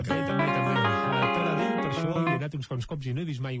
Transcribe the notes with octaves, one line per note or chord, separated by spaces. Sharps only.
C#4
G3
E4
C#4 F4
G3
A#4
C#4 F4 G#4
G3
A#4
C#4 F4 G#4
G3
A#3
C#4
E3
E3
F4